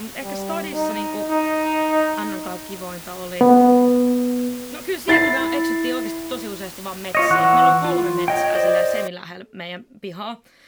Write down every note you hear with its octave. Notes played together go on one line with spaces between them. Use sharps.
G3
D#4
D#4
B3
E4 A6 C7
F4 C#5 D#5
E3 F#5 C#6 F#6
F4
C#5 D#5 G5
C5 D5 D#5